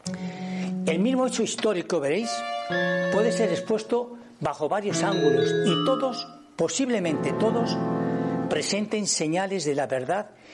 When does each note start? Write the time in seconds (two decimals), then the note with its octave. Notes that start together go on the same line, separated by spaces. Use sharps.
0.05 F#3
2.21 D5 F5
2.70 F3 C#5 G#6 A6
4.90 E3 E4
5.12 G#4 A4 F5
5.37 F#4 G#4 C5
5.66 D4 D#6 E6
6.02 F5
7.03 F#2 B2 E3 F3 A3 C4